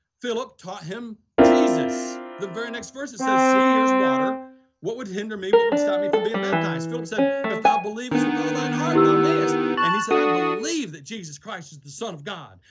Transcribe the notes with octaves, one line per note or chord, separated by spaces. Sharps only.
C4 D4 E4 F4 A#4
C4
A#4
D4
A4
G3
E3
C#4
A3
G#5
D#3 B3 D4
E4 G4 E6
A5 C#6 F#6
D4 F#4 A4 D#6